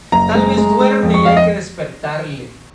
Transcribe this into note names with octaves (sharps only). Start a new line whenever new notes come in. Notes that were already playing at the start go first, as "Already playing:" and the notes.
F#1 A#5
G#3
G#3
G#3
F2
C#6
F2 F5
D#5